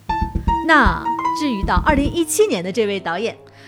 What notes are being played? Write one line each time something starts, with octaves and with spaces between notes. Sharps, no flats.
E4 A5
D#4
D#4
E4 A#5
E4 B5
A#5
C6
B5
D#4
D#4
D#4
D4
D#4